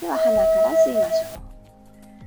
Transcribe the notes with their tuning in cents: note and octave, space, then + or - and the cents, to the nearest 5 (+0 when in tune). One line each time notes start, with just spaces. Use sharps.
E5 -40